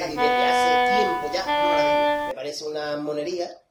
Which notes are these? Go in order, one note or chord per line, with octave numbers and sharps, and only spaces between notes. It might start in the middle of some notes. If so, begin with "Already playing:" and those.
B3
D4